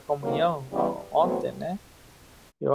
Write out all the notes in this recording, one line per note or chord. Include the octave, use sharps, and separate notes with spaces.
D2 C3 D#3 F#3 A#3
E2 C#3 E3 G3 B3
E2 B2 F#3 A3 C4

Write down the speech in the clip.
comunhão ontem, né? Eu